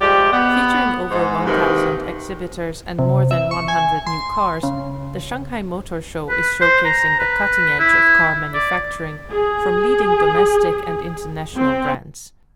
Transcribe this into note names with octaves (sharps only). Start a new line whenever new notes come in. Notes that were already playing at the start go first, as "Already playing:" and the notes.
F3 G3 G#3 G4
B3
G#2
D#2 G#2 C3 D#3 E3
C3
E5
C#6
G#5
C6
C#3
B4
C5
A#5
B4
E4
D5
G#4
C4